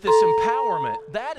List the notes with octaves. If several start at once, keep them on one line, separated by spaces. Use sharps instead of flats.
A4 A#5 C6